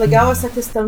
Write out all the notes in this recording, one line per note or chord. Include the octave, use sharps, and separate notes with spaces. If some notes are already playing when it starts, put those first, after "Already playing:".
D3
C#3
F2